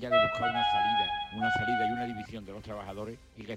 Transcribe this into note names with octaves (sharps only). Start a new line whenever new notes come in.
E5
F#5
G#5
F#5